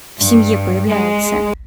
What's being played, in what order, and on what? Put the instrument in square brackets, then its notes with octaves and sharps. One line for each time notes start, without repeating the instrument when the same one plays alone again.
[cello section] G2
G#3